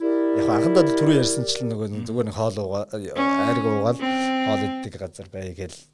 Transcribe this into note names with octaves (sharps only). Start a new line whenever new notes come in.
E4 G4 A#4 D5
C#4
C4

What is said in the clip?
яг анхандаа л түрүү ярьсанчлан нөгөө зүгээр нэг хоол уугаа айрг уугаал хоол иддэг газар бай гээл